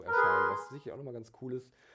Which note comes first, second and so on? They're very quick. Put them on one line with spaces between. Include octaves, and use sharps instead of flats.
A#4 B4 G#4 C6